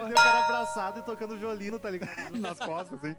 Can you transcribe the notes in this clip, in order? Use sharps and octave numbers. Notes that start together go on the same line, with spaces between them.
D#5 A#5 F6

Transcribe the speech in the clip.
Ver o cara abraçado e tocando violino, tá ligado? nas costas, assim.